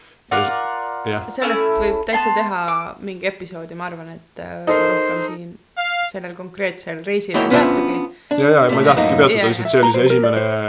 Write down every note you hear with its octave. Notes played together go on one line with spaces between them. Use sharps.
F4 A#4 D5 F#5
A3 A#3 C#4 E4
B3 A5 C6
D6
D#4 A4 A#4 C5
F5
G#3 A#3 E4 F#4 C#5 G5
B3 C#4 D4 F4 C5 E5
D4
A#2 A3
F#2 A2 A#3 D#4
E5
A#5
C5
A#4
D5
C5